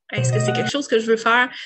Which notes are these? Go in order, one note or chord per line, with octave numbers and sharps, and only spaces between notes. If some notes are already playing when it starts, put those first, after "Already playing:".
B2 C5
D#5
A3
F#5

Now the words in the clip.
Est-ce que c'est quelque chose que je veux faire?